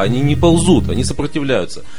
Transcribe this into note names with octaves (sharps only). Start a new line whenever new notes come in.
C3
E2
G3
E2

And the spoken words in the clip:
Они не ползут, они сопротивляются.